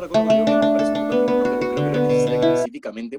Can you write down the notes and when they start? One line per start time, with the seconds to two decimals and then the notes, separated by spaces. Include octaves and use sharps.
0.14 A3
0.30 A3
0.47 D4
0.62 D4
0.79 A4
0.95 D4
1.12 B3
1.28 B3
1.45 F#4
1.61 F#4
1.77 D3
1.94 B3
2.09 B2
2.27 B2
2.42 E4